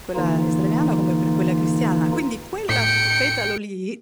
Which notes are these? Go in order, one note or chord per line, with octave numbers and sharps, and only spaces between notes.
D3 E3 A#3 D#4 F4
A2 G5 C#7